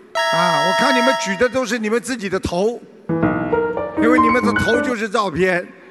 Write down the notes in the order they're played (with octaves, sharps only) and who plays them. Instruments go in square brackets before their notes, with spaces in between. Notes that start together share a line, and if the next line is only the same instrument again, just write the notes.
[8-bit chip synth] E5 A#5 G#6
[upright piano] E3
B1
A#4
D5
D#4
C6
C#7
G#2
F#6
D4